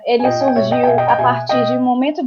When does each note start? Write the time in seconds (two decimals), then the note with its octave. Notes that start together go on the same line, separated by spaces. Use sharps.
0.20 G#5
0.24 A#2 D#5 G5
0.41 G#5
0.48 G5
0.56 B2 C#5 E5
0.71 D#5 G5
0.83 G5
0.87 B2 E5 G#5
0.98 D#5 G5
1.08 D#5 G5
1.19 B2 E5 G#5
1.49 B2 D#5 G5